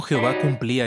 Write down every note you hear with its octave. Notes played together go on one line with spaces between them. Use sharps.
F#3 G3 D4 D#4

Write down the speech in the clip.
Jehová cumplía